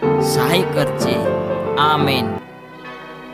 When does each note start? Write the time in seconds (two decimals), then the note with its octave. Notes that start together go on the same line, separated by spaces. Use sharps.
0.02 F2 D3 G3 A#3 A4
0.18 G4
0.35 A4
0.51 A#4
0.76 C5
1.00 A1 G2 F3 A3 D5
1.25 C5
1.50 C5
1.66 A4
1.83 G4
2.00 G2 F3 A3 G4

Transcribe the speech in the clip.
સહાય કરજે. આમેન.